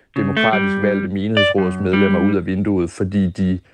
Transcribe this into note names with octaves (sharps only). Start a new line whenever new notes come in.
C#3
A3
G3
D5
F#2
G3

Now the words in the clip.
demokratisk valgte menighedsrådsmedlemmer ud af vinduet, fordi de